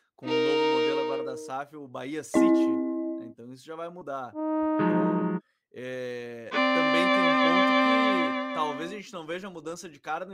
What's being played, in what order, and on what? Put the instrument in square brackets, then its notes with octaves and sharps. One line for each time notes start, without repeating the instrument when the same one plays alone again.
[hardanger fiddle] D#4 A#4
[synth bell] C4 E4 D#5
[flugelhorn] D#4
[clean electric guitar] F3 F#3 G#3
[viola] C4 D5